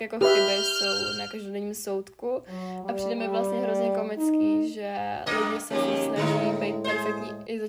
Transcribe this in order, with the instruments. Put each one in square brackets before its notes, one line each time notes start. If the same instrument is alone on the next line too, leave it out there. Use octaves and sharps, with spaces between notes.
[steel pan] G4 B4 E5 [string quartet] F6 G6
[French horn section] F#3
G3
G3
D#4
[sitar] F#2 A#3 D#5
[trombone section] D#2 C#4 D#4 [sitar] F3 G#3 G4
[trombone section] A2 G#3 [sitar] D3 D#4 E4
[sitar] G#4 C5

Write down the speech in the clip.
jako chyby jsou na každodenním soudku a přijde mi vlastně hrozně komický, že lidi se furt snaží být perfektní i za